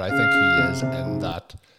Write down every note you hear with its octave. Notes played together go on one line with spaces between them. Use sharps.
C#3 F5
C#3
C3
C3
G#2